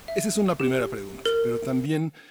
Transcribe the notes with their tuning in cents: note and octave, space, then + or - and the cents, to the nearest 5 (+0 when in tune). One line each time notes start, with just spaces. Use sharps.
E5 +5
G4 +0
A#4 -20